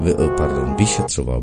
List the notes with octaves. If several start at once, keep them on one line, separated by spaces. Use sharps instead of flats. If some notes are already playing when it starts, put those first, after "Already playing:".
Already playing: F2 C3 F3 G#3
F#4
G#2 D#3 G3 A#3 G#4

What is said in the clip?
pardon, vyšetřoval